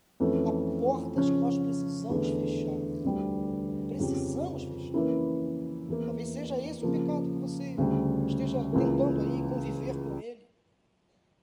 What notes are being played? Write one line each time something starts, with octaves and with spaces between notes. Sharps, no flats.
F2 E3 A3 C#4
C#3 F3 C#4
E2 D3 A3
D2 D3 G3
F2 C#3 F3 C#4 G4
E3 A#3 C#4 E4
E2 E3 A#3
C#3 F3 A#3
D2 C#3 G3
C#2 C#3 E3 A#3